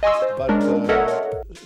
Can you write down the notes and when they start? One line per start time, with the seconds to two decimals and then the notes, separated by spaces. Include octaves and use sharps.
0.03 D#5 G#5 C6 C#6 E6
0.22 C5
0.49 G#3 C#4 D4 A#4 D5
0.89 A4 A#4 C#5 D#5 E5 F#5